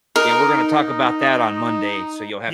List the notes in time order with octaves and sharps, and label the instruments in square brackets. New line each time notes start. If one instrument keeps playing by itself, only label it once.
[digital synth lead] D#4 [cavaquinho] A#4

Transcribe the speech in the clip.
yeah, we're going to talk about that on Monday, so you'll have.